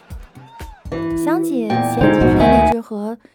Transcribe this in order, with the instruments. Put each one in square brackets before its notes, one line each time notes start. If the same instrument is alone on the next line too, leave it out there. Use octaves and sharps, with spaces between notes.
[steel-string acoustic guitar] E3
[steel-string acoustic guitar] E2 A#2 [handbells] G5
[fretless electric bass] D3 G#3 [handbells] D#4 C5
[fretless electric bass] A#1 G#2 B2 [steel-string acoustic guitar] F#4
[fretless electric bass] D2 [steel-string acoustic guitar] D#3 A3 D#4 [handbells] E5 F#5 G#5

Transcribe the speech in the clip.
想起前几天那只和